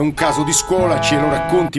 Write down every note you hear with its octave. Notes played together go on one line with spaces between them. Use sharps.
G#4 A4 B4
A2 E3 G#3
G#1 C#3 C#4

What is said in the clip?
un caso di scuola, ce lo racconti